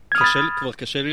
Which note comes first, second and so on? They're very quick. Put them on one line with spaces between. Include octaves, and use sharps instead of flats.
G#6 F6 D#6 B5 A6